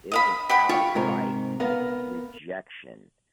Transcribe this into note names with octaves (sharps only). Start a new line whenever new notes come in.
D#5 F5 B5
G4 F#5 B5
F4 G4 C#6
G#2 C3 A#4
B3 A#4 F5